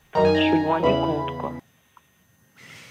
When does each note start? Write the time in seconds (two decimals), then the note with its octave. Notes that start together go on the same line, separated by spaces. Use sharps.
0.15 F#2 D#3 A#5
0.25 G#5
0.35 A#5
0.83 E2 C#3 E3 B5